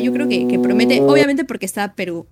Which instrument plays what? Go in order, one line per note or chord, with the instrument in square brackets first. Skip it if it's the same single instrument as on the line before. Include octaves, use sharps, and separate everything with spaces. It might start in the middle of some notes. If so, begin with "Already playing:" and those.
Already playing: [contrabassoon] B2
C#3